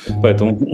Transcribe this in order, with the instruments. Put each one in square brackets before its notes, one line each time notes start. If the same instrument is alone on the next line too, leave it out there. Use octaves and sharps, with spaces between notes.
[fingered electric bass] G#2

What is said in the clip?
поэтому